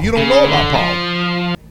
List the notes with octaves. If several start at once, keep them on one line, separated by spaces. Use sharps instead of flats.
C#3
D3
F3